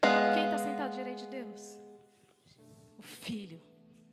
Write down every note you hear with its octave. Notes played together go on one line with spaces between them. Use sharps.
G#3 B3 F5